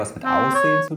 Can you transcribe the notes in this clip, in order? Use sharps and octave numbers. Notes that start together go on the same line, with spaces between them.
C4
C#5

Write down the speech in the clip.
was mit Aussehen zu